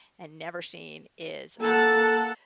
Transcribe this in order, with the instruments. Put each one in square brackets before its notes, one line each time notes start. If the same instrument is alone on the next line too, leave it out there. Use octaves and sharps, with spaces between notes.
[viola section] A#3 F#5 A5 [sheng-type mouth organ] A4